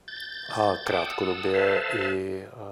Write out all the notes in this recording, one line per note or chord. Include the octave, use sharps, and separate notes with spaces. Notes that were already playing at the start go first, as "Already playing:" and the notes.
G6 A6
F#5 G5 A5 D6 D#6 G6
F#5 A5 D#6 E6
A4 B4 C5 E5 F5 A5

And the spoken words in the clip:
a krátkodobě i